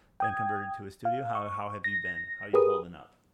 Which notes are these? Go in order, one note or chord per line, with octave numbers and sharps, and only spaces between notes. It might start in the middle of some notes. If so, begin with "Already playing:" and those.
G5 D#6 G#6
F5
C#6
A#6
G4 G#4 A#4 B4 D#6